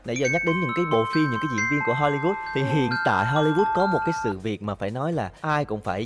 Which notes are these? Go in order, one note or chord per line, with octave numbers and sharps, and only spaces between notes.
D7
G6 C#7
C6
E6
C6
G6
C6
G6 C7
A5
D6
A5
G6
A5
F6 G6
A5
D6
A5
F6
A5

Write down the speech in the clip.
Nãy giờ nhắc đến những cái bộ phim, những cái diễn viên của Hollywood thì hiện tại Hollywood có một cái sự việc mà phải nói là ai cũng phải